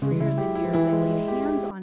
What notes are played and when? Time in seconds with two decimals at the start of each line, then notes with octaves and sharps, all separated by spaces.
0.02 C#3 G#3
0.11 E3
0.20 C#3 E4
0.38 G4
0.55 E4
0.65 F3
0.73 E3 E4
0.92 G#3
1.10 G#3
1.28 G4
1.45 G4